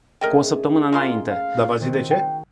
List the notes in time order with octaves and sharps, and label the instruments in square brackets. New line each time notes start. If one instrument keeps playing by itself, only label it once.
[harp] A3 C#4 G#4 [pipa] A#4 D#5 G5
[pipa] G#3 A#3 C6 [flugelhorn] F4
[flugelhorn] F5
[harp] D#3 F#4 [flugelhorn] C4
[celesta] G5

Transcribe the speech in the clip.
cu o săptămână înainte. Dar v-a zis de ce?